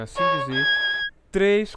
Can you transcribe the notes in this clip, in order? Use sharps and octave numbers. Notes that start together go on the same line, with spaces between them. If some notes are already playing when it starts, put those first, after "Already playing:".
C#5
G#6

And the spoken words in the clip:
assim dizer, três